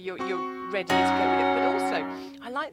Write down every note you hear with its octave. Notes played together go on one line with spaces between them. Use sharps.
C4 F#4 C#6
F#2 C#4 D#4 F#4 C#5 F#5 G#5 A#5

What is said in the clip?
you're, you're ready to cope with it. But also, I like